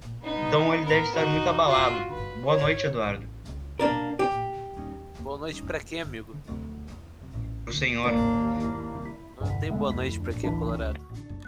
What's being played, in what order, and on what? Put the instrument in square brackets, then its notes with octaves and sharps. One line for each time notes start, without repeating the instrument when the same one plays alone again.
[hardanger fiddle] B3 D#4
B3 A#4
D#4 F#4
F4 F#4
B4
C#5
[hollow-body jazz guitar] A#3 D4 A#4
G4
[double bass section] D#2 A#3 [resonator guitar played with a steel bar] D4
[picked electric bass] G2 D3
G#3 A3 B3
F2
D2 E3 D4
C#2